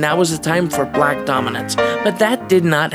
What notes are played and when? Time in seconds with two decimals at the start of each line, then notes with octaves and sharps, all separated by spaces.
0.10 D3 D5 F5
0.32 D#2
0.53 D3
0.73 D#2 D5 F5
0.94 C4 C5 D#5
1.15 G#3
1.36 G#2
1.57 C4
1.78 A#3 A#4 D5
1.99 A#3
2.20 F4
2.40 G#2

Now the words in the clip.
now was the time for black dominance. But that did not